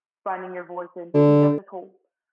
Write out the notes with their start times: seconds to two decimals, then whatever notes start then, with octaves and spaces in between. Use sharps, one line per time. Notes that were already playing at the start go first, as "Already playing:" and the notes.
1.14 D3